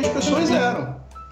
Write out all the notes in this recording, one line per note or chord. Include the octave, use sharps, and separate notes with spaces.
E2 A4 D5
F#3
D4
B2
B3
F#3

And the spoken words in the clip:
as pessoas eram